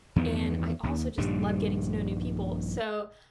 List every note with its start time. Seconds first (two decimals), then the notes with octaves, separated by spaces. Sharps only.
0.16 E2 G2 D#3 B3
0.83 D#1 D#2
1.17 A#1 G2 D#3 G3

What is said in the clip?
And I also just love getting to know new people. So